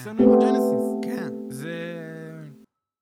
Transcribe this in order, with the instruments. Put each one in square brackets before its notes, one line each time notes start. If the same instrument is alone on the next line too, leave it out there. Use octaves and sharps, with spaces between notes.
[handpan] A3 B3 C4 G4